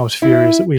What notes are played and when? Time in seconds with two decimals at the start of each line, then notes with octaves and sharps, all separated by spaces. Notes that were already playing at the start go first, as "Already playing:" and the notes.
0.22 E4